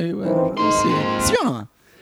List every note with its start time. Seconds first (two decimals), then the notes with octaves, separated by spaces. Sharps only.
0.25 D#3 E3 C4
0.57 G#2 D#4 A#4 C6
0.89 G#2 A#3 C4 F4